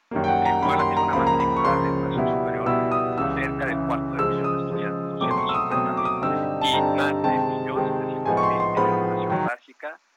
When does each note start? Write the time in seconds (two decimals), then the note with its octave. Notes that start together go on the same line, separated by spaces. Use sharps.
0.11 F#2 D#3 G3 A#3
0.24 G5
0.28 F#5
0.45 A#5
0.62 F#2 D#3 G3 A#3 B5
0.79 C6
0.97 A#5
1.13 C#2 C#3 F3 A#3 B5
1.27 A#5
1.40 B5
1.56 C#6
1.64 C#2 C#3 F3 A#3 C6
2.15 B2 G3 B3 E4
2.66 B2 G3 B3 E4 E6
2.92 D#6
3.17 C#2 C#3 E3 E6
3.68 C#2 C#3 E3
4.19 C#3 F3 G#3 E6
4.44 D#6
4.70 C#3 F3 G#3
5.21 B2 F#3 A3 C4 D6
5.31 C6
5.38 C#6
5.49 E6
5.54 D#6
5.71 B2 F#3 A3 C4 D#6
5.97 D6
6.05 D#6
6.22 G2 D3 G3 C4 D#4 E6
6.61 A5
6.73 G2 D3 G3 C4 D#4 A#5
7.24 C3 D#3 G#3 C4 A5
7.75 C3 D#3 G#3 C4
8.26 A2 F3 G#3 B3 D#4 G#5
8.37 C#6
8.43 C6
8.60 C6
8.77 A2 F3 G#3 B3 D#4 B5
9.29 D#3 F#3